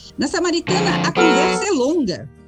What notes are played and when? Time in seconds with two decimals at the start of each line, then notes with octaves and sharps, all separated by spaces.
0.68 D3 F3
1.17 F#3 B3 A4 A#4